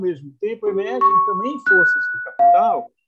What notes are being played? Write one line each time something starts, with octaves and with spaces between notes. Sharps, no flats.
G4
C#6
F#6
F5